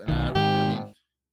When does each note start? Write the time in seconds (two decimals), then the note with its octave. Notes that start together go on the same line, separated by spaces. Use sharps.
0.08 B1 D#3
0.35 G#2 D#3 G4